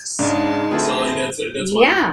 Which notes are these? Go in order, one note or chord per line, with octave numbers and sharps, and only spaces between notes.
G#2 C#3 G#3 D4 D#4 A5
D2 C4 G#4 A4 B4 C5 E5 A#6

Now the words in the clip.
so like that's that's why Yeah.